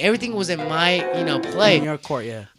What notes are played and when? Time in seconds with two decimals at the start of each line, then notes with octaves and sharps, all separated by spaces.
0.14 B1
0.59 A#4 B4 F5
0.99 F#4 C5 D#5 F#5 G#5 A5
1.16 C4 E4 F4
1.43 A4 D5 D#5
1.62 C2 A2 C3 E3 B3 F4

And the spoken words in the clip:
Everything was in my, you know, play. in your court, yeah.